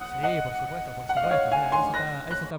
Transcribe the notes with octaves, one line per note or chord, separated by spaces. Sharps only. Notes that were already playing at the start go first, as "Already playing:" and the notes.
Already playing: F#5 D#6
D#5 F#5
F#5
F5
D#5
C#5 F5
F5 G#5
G#5 C6
F#6 A#6
F#6